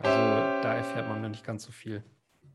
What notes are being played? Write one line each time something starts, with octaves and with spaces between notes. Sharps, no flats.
C#4 G4 C5 E5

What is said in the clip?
Also da erfährt man noch nicht ganz so viel.